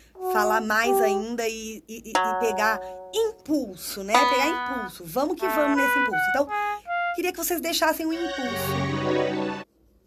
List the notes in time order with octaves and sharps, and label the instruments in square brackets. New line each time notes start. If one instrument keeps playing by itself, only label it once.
[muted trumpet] F#4
G4
[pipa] F#3
B3
[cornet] A3
B4
F#5
G#4
F5
[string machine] C#5 F#5 G6 A#6
F#2 C#3 G4 C#5 C#6 A#6
G3 D#4 F#4 B4 C#5
A5